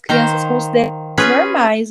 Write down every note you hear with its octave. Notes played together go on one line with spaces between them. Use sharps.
D#3 C5 F5 A#5
C#4 F4 G#4 B4